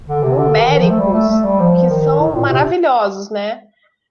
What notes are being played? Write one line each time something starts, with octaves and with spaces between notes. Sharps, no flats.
D3
C3
D3
D#3
F3
A3
G3
A3
A3
G3
F3
D#3
A2
A#2
C3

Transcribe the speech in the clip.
numéricos que são maravilhosos, né?